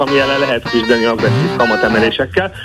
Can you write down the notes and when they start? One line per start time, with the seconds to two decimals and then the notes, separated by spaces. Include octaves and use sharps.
0.08 B4 C#5
0.66 A#3 A#4
0.83 A#4
1.19 C3 G3
1.60 F#4
1.90 A#2 G#3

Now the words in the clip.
ami ellen lehet küzdeni agresszív kamatemelésekkel.